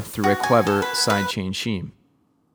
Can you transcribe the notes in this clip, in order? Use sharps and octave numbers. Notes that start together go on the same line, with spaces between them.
F#4
G#5
A4
B4
B4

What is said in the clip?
through a clever sidechain scheme.